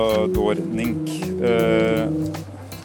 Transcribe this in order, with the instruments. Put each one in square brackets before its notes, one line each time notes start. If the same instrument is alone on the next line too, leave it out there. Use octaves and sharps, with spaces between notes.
[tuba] F#3
E3
D#3
F#3
E3
D#3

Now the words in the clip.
Dornink. Uh,